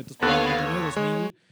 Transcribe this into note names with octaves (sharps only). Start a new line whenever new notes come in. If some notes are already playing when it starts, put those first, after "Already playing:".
D#2 B3 A4 C#5 F5 F#6
C#5
G#3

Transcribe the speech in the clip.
Entonces, por ahí 99, 2000,